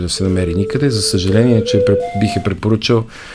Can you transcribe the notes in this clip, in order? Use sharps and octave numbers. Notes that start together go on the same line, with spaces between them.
A4
A#4
B4
A#4
B4
F5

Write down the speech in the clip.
да се намери никъде. За съжаление, че бих е препоръчал